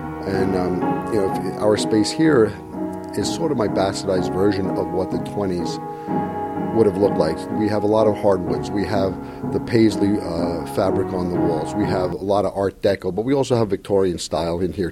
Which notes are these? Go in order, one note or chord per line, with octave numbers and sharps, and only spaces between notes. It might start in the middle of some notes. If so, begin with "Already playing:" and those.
Already playing: D#2 D#3 B3
C#2 B2 B3 F#4
F#2 D#3 F#3 C#4 G#4
C#3 F#3 B3 F#4
D#3 B3 D#4 G#4
D#2 D#3 F#3
F#2 F#3 D#4
C#2 B2 G#3 D#4
C#2 C#3 B3 D#4
C#3 G#3 C#4 F#4
D#3 B3 D#4 G#4
C#3 G#3 B3
D#3 B3 G#4
F#2 D#3 G#3 B3 G#4
F#2 D#3 G#3
F#2 D#3 G#3 C#4
B2 B3 G#4
B2 G#3 B3 D#4
C#2 C#3 B3 F#4
C#2 B2 B3
C#2 C#3 B3
F#2 F#3 D#4 G#4
C#2 C#3 B3 G#4
G#2 F#3 D#4 F#4
D#2 C#3 G#3 D#4 G#4
D#2 C#3 F#3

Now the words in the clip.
and um, you know, our space here is sort of my bastardized version of what the twenties would have looked like. We have a lot of hardwoods. We have the paisley uh, fabric on the walls. We have a lot of Art Deco, but we also have Victorian style in here